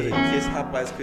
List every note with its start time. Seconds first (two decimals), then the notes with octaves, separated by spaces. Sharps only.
0.11 E2 D#3 F#3 B3 C#4 E4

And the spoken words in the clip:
que, aí. que esse rapaz com